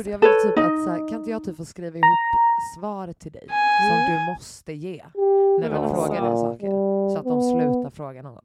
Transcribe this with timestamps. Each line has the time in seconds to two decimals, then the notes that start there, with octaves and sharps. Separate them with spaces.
0.22 A4 B4 C#5
0.56 D#4 D#5
2.03 A#5
3.50 G#5
5.17 G4
5.68 D2
6.19 A#2
6.62 G3
7.25 B3